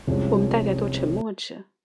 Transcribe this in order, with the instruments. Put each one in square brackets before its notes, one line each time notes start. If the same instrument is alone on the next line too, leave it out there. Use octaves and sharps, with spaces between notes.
[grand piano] C2 C3 F3 G#3 C#4